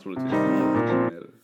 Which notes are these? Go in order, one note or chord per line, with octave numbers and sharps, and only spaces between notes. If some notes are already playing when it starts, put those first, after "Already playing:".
C3
D#3 G3 C4 D#4
C3
D#3 G3 C4 D#4
A#2
F3 C4